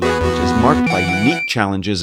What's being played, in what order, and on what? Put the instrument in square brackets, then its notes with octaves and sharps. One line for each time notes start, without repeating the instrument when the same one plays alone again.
[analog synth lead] B3 [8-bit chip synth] F#4 G#4
[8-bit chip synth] E2 F#4
[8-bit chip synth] E3 F#5 [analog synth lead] D7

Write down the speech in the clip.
language is marked by unique challenges